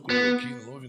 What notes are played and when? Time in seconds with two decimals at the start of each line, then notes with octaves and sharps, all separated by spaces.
0.10 B3